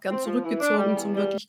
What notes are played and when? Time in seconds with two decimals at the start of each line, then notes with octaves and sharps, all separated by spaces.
0.08 C4
0.25 F3
0.43 E3
0.60 D4
0.77 G3
0.95 E2
1.12 G3